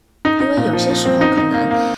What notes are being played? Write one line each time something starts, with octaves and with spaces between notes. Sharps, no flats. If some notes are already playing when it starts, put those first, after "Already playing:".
D#4
D#4
A#2
F3
F3
C4
D#4
D#4
A#3
A#3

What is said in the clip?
因为有些时候可能